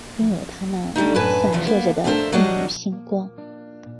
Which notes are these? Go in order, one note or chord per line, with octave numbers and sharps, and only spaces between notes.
D3 G3 A3 D#4
F#2 A2 B4 G#5 A5
E2 C3 E3 F3
A#3 B3
F2 A3 D4 A#4 C5 E5
F#3 G3 D4 C#5 D#5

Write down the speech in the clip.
拥有它那闪烁着的一缕星光。